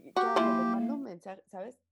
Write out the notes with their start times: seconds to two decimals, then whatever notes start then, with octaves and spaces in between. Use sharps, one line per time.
0.16 F#4 G4
0.36 E3 A#3 E4 F4